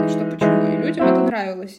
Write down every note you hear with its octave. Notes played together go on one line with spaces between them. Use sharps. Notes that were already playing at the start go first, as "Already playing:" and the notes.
Already playing: E3 G#3 D#4
E3 G#3 D#4
F#3 C4 E4